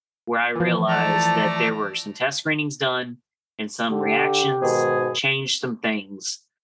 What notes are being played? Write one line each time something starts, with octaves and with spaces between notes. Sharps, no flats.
E3 F3
A3 D5 A5 A#5
D3 G4
G#2 B2 D#3 G#4